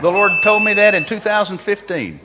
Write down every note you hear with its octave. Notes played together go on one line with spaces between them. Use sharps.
E7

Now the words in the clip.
The Lord told me that in 2015.